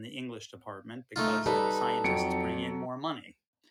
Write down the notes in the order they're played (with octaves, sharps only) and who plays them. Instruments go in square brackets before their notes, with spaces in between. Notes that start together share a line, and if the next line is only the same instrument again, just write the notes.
[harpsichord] A3 D#4 F4
[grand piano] G3 B4 [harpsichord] D#4 [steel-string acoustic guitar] A4
[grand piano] F2 [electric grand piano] F#3 C#7 D7